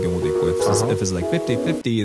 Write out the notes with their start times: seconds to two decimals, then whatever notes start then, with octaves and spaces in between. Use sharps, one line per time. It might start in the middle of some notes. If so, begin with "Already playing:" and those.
Already playing: F#4 A#4
0.22 F#4 A#4
0.35 F#4 A#4
0.47 F#4 A#4
0.59 G#4 B4
0.71 F#4 A#4
1.21 E4 G#4
1.48 B3
1.55 C#4
1.63 D#4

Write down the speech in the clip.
경우도 있고 if it's, uh-huh. if it's like 50-50